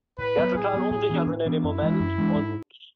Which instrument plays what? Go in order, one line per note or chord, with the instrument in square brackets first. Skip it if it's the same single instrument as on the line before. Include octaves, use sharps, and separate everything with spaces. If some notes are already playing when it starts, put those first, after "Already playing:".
[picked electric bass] A2 [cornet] B4
[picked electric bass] F#3 B3
[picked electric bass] A2 [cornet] G#4
[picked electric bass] F#3 B3
[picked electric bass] A2 [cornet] G#4
[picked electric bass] E3 B3 D4
A2
E3 B3 D4
[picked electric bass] F#2 [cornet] E4
[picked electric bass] E3 G#3 D4
F#2
E3 G#3 D4
G#2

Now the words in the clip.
ja total unsicher sind in dem Moment und